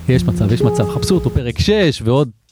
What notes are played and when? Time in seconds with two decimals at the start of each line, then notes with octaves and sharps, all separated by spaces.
0.14 F3
0.60 G#4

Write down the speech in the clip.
יש מצב, יש מצב. חפשו אותו פרק 6 ועוד,